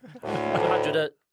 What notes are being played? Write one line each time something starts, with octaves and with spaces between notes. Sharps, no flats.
D2 A2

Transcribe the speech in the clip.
就他觉得